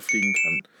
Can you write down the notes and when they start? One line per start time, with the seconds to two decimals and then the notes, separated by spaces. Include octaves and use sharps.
0.09 C#7
0.23 D7
0.36 E7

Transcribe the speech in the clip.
fliegen kann.